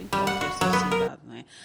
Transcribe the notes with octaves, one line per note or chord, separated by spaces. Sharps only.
G3
F#5
F#4
F#3
B3
A#4